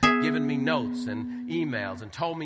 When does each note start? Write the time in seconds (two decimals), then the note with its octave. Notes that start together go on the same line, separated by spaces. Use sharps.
0.03 B3 G#4 E5